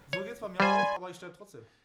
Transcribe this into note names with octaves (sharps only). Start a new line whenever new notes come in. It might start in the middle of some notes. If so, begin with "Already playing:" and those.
C#5
G3 C5 D5 G#5 B5 C6